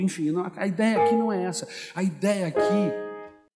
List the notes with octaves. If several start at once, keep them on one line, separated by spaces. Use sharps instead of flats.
A#4 G#5
D#4 G#4 C5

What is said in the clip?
enfim, não, a ideia aqui não é essa. A ideia aqui